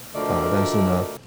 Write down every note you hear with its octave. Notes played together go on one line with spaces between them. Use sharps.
D2 F3 A3 A#4 D5 D#5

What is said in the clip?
啊，但是呢